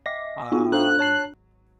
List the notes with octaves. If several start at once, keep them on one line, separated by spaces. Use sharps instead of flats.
D#5 E5 D6 A#6
B3 D#4 F4 F#4
D4 A4 C5 F5 F#6
C#5 A5 C7